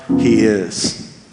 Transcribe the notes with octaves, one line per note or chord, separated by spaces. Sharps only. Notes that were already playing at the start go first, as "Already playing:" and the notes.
F#2 C#3 F3 B3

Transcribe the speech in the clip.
he is